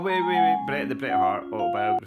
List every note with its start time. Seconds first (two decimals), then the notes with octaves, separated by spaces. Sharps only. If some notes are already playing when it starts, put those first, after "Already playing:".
0.09 G#3 A#5
0.22 G#3 G#5
0.34 F#5
0.43 C#4
0.48 G#5
0.59 G#3
0.76 C#4
0.93 C#4
1.09 F4 F#5
1.26 C#4
1.42 F4
1.59 F4 F5
1.76 F4 F#5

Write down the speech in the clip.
Wait, wait, wait! Brett, the Bret Hart autobiography.